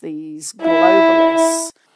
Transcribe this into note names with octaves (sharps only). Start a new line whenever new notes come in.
E4